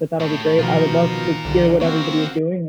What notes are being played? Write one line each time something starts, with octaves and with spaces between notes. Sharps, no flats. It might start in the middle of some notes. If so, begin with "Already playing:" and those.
A2
B2 D#3 F3 F4 A#4
C2 D3
C#3 A#3 C4 F#4